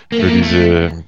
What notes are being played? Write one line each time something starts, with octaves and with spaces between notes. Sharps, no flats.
A#3
A3
A#3
A3